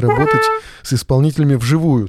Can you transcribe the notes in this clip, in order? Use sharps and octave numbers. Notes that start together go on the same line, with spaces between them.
G#4
B4
G4
A4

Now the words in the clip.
работать с исполнителями вживую.